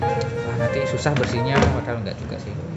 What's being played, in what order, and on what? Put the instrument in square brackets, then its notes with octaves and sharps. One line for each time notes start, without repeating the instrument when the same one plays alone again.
[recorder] A#4 [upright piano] G#5
[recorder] C5
A#4
A#4
D5
C5
[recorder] A#4 [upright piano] A#5
[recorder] G#4
D4